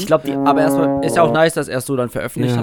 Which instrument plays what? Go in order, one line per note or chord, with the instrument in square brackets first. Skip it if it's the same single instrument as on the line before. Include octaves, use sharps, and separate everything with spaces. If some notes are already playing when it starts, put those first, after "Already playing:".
[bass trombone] C#3
A#2